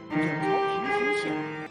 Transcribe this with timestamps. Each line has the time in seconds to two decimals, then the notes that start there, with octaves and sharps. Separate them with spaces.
0.10 D#3
0.43 G4
0.85 G#4
1.25 D#3